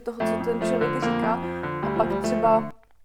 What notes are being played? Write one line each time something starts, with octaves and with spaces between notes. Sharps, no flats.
F2 A3
F2
F3 A3
D3
F2 A#3
F2
F3
D3
D2 G3
F3
D2
G3
F3 A3
D3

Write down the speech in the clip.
toho, co ten člověk říká a pak třeba